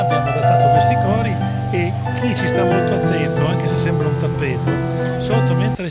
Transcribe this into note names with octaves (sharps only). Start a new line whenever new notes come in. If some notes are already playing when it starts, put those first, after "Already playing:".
Already playing: B2 F5 G5
B3 D5
E5
B2 F5
F5
G2 A5
G3
G3 G5
G2
B3 A5
B4
B3 A4
F4
E3 G4
E3
C3 A4
F2
F2 G4
C3
B3 E4
B3
C3 G4